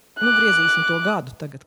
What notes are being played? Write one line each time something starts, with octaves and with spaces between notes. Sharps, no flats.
D6 F#6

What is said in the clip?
nu, griezīsim to gadu tagad